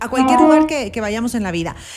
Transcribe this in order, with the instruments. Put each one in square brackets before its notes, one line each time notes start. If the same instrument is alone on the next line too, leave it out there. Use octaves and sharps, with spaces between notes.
[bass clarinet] C4
B3
D#4